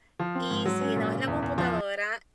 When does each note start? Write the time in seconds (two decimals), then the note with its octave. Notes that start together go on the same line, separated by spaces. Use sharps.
0.19 F3
0.35 C4
0.51 G#2
0.65 F#3
0.81 C#4
0.96 A#2
1.11 C#3
1.28 E2
1.42 E2
1.58 F3